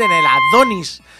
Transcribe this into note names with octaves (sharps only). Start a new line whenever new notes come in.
C6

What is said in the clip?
en el Adonis